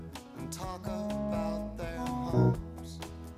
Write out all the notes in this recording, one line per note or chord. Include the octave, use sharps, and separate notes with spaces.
G#3
B3
B1 B2 A#4